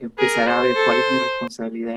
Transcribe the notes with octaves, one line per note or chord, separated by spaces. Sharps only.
G#4 A#4
C5
A4